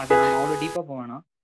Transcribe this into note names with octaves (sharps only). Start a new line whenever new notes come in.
G#4 B4